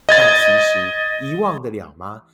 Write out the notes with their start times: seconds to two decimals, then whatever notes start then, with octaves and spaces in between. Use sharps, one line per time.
0.09 D#5 G#6 A6